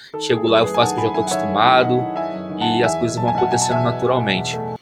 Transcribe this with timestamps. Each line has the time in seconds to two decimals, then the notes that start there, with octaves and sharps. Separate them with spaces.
0.13 D#3 A4
0.30 E4 G#4
0.47 F#2 A4
0.63 A3 G#4 B4
0.74 G#5
0.81 D#3 F#5 A5
0.98 E4 G#5 B5
1.14 F#2 E5 G#5
1.27 F#5
1.31 D#3 C#5 E5
1.48 A3
1.65 E4
1.82 D#3 D#5 F#5
1.99 E4
2.16 E4 E5 G#5
2.33 F#2
2.50 D#3
2.61 F#5 A5
2.67 E4
2.83 E2 E5 G#5
3.01 B2
3.17 F#3 A5
3.28 G#5
3.35 B2 F#5 A5
3.52 B2 G#5
3.61 A5
3.68 E2 E5 G#5
3.85 B2
4.02 B2
4.19 B2
4.36 E2
4.53 A3